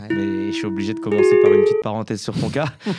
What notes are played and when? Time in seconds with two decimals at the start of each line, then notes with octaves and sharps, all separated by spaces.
0.10 E4
1.12 G#4
1.19 F#4
1.32 G#4
1.46 A4